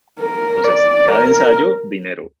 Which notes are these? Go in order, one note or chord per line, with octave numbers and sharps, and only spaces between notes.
A#4
D5
A#4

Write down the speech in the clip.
Entonces, cada ensayo, dinero,